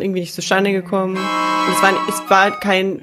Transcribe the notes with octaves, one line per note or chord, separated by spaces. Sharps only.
F3
F#3 D#4 C5 G#5 B5 C#6 E6
F#5 D#6